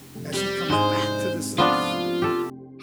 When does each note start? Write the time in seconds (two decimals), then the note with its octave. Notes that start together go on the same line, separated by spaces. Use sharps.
0.34 G3
0.70 G#2 G#3 C5
1.58 F3 B3 D4 F4
2.22 G4 A4